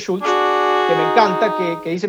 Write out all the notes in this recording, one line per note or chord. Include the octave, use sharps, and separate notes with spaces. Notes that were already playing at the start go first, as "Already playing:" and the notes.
D4 F#4 G#4
D#4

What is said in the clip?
Schultz que me encanta, que, que dice,